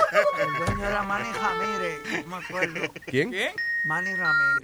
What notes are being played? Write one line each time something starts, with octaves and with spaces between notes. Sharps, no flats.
C#6
G3
A4
A#6
A#6
F6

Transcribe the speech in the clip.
El dueño era Manny Ramírez, no me acuerdo. ¿Quién? Manny Ramírez.